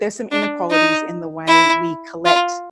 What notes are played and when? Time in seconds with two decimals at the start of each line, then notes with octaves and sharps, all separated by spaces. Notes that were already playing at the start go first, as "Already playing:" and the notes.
0.31 D4
0.70 D#4
1.47 E4
2.25 F4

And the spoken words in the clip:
there's some inequalities in the way we collect